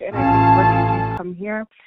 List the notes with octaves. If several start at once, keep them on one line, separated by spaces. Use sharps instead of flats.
A1 C#4 F4 F5 A5